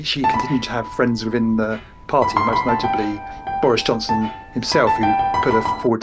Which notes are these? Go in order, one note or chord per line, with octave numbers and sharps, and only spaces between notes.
A5
B5
B5
C6
C6
B5
A5
G5
G5
A5
B5
A5
G5
G5
B5
B5
B5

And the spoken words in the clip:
is she continued to have friends within the party, most notably Boris Johnson himself, who put her forward